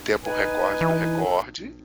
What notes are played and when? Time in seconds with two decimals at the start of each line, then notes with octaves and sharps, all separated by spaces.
0.25 D#4 B4 G#5
0.81 E3
1.22 A4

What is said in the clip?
tempo recorde do recorde,